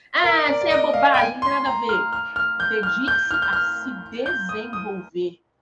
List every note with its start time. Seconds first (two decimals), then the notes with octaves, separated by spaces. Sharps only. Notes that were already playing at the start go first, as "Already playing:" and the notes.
0.24 A#4
0.47 D5
0.62 D5
0.71 D#5
0.94 F5
1.14 G5
1.17 G#5
1.42 C6
1.65 A#5
1.89 F6
2.13 F6
2.36 F6
2.60 G6
2.83 F6
3.08 G6
3.31 F6
3.42 G6
3.53 F6
4.26 G6
4.49 D#6
4.73 D#6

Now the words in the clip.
Ah, isso é bobagem, não tem nada a ver. Dedique-se a se desenvolver.